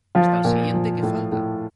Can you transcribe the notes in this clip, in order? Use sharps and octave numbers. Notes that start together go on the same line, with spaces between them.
F3 F4
A#2
F3
A2
A2